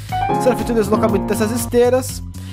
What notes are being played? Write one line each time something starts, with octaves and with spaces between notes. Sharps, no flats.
F#5
G5
C#3 F3 G#3 C4 G#5
A#2 F3 A#3